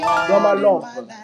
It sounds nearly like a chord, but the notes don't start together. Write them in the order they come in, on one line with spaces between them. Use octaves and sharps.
A5 D6 G#5 F6